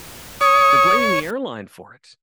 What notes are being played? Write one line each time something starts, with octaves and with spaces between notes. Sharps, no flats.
C#5 D#6